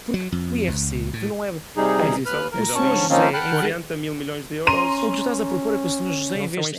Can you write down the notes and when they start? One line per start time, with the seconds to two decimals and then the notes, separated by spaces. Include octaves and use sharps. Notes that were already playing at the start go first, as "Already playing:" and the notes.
0.14 F#3
0.32 F2
0.68 C#2
1.13 A2
1.77 C3 G3 D#4 G#4
2.26 D#2 B4 B5 F6
2.52 A#4
2.75 G#2 C#4 A5 C#6
3.10 F3 A#3 C4 C#4 D#4 F4
3.33 F#5 G5 A5 B5 F6 F#6
4.67 C#4 A#5 C6 D#7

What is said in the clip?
porque o IRC, tu não é. Tens Olha, isso, o tens senhor ali José, em vez- 40 mil milhões de euros. o que tu estás a propor é que o senhor José, em vez,